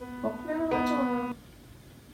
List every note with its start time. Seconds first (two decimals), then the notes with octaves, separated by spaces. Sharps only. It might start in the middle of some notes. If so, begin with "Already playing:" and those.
Already playing: B3
0.71 B3